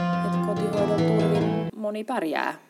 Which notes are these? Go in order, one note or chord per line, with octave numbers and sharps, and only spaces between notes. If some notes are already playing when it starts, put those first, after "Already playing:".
Already playing: F3 F4
F2
F2
D3
D4
E2 E4
E3 D4
E2 A#3
A#3
E3 A3